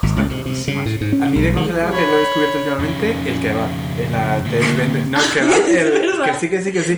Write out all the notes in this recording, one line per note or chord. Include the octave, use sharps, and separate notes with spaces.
G#1
C#2
C3
C3
C#3
A2
G#2
C#4
B1
D#3
C#5 B5
F2 C#3
D2 A#2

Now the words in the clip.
y están riquísimas. A mí de congelado, que lo he descubierto últimamente, el kebab. El, la, te vende- no, el kebab, el- que sí, que sí, que sí.